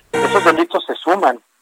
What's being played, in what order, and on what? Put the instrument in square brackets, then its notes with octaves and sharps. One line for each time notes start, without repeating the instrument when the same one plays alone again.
[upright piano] C2 [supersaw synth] A#4